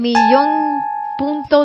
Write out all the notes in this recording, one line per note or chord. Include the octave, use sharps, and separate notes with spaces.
G#5 A5